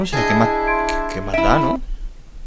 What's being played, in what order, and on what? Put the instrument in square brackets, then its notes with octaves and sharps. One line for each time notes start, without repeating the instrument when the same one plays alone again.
[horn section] D4 E4 [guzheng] G#4 D#5
[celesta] C6 G#6 D7
[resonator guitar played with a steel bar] E4 E5 [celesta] D7